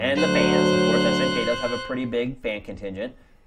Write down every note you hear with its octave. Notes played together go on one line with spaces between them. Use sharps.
D2 F#3 C5 F#6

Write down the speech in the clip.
and the fans, of course. SNK does have a pretty big fan contingent.